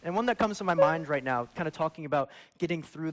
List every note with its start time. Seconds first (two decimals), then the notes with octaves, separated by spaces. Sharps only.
0.78 C#5